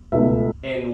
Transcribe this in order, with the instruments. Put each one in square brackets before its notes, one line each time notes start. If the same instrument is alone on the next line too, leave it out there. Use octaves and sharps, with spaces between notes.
[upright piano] C#2 B2 A3 E5